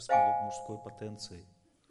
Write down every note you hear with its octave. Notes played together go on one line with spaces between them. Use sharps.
C5 D#5 F5 G5 G#5 D6